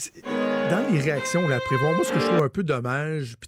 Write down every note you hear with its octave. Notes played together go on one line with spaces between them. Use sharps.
D#3 G#3 B3 C#5
C5
D3 G3 A#3 C#4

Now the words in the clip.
Dans les réactions là, à prévoir, moi, ce que je trouve un peu dommage, puis